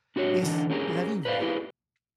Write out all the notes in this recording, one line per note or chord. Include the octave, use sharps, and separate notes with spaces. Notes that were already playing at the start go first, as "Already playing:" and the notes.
D4 F#4 G4 C#5
D3 E3 D4
C#4 G4 G#4 A#4
B4 C5 D5 E5 F5
E4 G4 G#4 B4